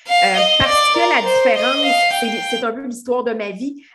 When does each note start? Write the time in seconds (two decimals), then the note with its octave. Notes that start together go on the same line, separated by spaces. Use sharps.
0.08 F5
0.37 D#5
0.67 D5
0.97 A#4
1.26 C5
1.56 D#5
1.85 F5
2.15 G5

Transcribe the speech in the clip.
euh, parce que la différence, c'est un peu l'histoire de ma vie.